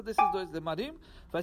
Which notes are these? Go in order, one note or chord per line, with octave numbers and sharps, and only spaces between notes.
G5 G#5 D6